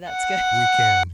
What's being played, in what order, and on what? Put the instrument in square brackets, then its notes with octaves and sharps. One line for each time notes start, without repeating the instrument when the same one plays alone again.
[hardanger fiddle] F#5